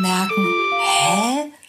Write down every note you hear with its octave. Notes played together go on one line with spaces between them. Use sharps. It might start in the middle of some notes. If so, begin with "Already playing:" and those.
Already playing: E6
A4 D6
F4
G4
F5
G5
F5
D5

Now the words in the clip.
merken, hä,